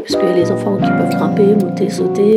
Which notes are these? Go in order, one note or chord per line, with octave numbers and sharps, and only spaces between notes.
D4 F4 G4 B4 D#5
A#2 F#3 B4
D3 F3 G3 B3 C#4 F5
F3
F#4